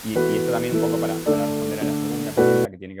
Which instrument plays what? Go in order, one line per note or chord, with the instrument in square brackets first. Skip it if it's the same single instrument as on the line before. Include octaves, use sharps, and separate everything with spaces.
[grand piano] E3 B3 E4 A4 [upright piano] F#4 B4
[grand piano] E3 B3 E4 A4
[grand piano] D3 A3 D4 [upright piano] A4 D5
[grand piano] D3 A3 D4
[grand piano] B2 A3 E4 A4 D5 [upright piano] F#4 B4